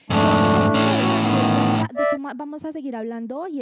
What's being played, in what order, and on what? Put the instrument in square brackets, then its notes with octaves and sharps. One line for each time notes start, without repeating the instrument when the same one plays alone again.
[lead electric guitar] F2 G#2 [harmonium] A3 D4
[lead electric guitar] A2 C#4
[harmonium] F#4
D#3 B3
D5 E5